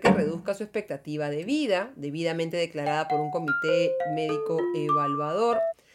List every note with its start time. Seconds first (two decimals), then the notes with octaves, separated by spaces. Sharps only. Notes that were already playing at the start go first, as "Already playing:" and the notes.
0.05 D2 G2 F#3 G#3 A#3
2.86 G5
3.10 F#5
3.48 F6
3.68 C5
4.00 F5
4.29 A4
4.59 F4
4.89 D6
5.53 E5